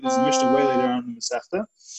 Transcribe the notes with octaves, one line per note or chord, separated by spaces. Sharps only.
C4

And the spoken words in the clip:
There's a Mishnah way later on in the Masechta.